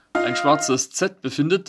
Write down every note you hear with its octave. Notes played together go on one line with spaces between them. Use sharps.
D#4 F4 D#5 F5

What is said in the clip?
ein schwarzes Z befindet.